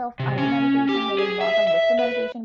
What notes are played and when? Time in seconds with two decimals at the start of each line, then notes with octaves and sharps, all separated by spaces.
0.20 C3
0.38 C#4
0.89 G4
1.19 G#4
1.41 E5
1.67 E5
1.99 B4